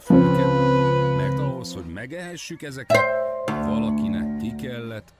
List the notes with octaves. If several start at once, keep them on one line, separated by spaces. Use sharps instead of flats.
C#2 C#3 F3 C4 C#4 B4
C5 E5
D2